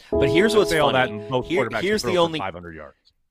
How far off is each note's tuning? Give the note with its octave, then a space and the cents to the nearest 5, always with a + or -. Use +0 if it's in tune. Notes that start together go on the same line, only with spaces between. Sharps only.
E4 +0 G#4 +0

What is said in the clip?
We'll but here's what's say funny. all that, and both Here, here's the only 500 yards.